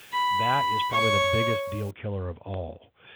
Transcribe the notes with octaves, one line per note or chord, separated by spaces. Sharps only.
B5
C#5 C#6